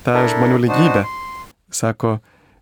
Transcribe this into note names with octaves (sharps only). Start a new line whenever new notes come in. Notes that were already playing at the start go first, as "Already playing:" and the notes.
D4 E4 A4 A#4
D4 D#4 F#4 C5
C6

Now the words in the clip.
tą žmonių lygybę. Sako,